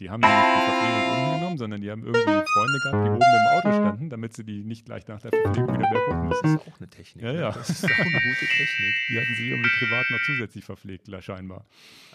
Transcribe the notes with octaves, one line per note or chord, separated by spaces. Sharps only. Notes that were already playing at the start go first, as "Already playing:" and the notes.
C4 E4 F4 F5 A5 B5 A#6
A#4
D#4
D#6
F6
G#2
F5
G#3
A4
G2
B2
B1
G5
B4
E2
B4
D#3
G6 A#6 B6 C#7 D7 F7
B6 C7 E7 F#7
F6 G6 B6 C#7 D7 E7